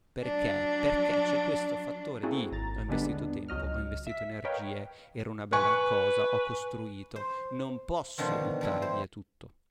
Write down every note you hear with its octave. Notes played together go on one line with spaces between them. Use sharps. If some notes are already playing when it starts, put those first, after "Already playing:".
F#3 D4
A#3 C4 E4 F#4 G#4 A4
G#1 A#5 A6
D#2 D3 G3 G#3 B3 D4
C#2 F#3 D#5 F6
E5 B6
A#4 B4 C#5 D#5 F5 G5
B4 G#5 C#6
C5
B2 D3 D#3 F3 C4
F3 G3 E4
C5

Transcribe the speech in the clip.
Perché? Perché c'è questo fattore di ho investito tempo, ho investito energie, era una bella cosa, ho costruito, non posso buttare via tutto,